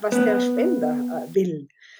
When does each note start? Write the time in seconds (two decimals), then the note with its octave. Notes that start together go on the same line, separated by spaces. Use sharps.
0.12 B3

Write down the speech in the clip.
was der Spender äh, will.